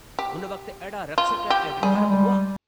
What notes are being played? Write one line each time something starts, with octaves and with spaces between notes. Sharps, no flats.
G4
F4
G4
G3 G#4
G#3
G3